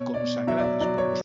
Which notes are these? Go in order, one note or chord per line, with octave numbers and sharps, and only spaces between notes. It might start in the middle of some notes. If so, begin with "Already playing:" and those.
Already playing: B2 C#5
B2 D5
F#3 E5
D5
E5
F#3 D5
C#5